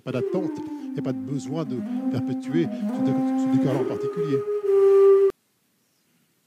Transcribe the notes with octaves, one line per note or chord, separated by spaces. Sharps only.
G#4
G4
F4
D#4
D4
D4
C4
G#3
G#3
B3
C4
C4
B3
G#3
G#3
B3
C4
G#4
G4